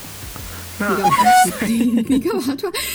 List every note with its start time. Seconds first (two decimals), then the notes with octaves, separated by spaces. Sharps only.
1.03 G#5
1.11 C#6
1.18 B5
1.25 F#5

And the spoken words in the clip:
你干嘛？你干嘛突然？